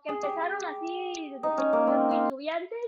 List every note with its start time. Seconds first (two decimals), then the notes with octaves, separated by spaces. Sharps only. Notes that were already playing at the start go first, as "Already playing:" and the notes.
0.09 G#4
0.23 G4
1.43 D#4
1.58 C#4
1.73 A#3
1.87 C4
2.11 F4